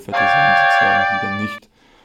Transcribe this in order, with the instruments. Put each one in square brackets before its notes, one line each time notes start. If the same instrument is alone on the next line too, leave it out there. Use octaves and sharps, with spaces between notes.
[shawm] C#5 [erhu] D5 [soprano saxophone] F5 [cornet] G5